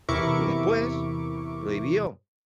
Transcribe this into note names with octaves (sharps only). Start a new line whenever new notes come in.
E2 C3 E4 A#4 C#6 D6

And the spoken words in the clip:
Y después prohibió